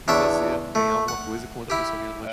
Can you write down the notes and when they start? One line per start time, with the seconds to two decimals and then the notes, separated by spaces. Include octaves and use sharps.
0.08 E2 D4 C#5 E5 A5
0.75 A3
1.08 F#5
1.70 E4 G4